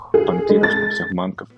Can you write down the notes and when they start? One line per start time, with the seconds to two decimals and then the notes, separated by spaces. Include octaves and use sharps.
0.14 G#4
0.49 G#3
0.63 A6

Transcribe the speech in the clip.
банкиров, там, всех банков.